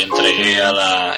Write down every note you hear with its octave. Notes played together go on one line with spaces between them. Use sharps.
D4 F4 G#4 C5 C6 C#6
G#3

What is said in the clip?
entregué a la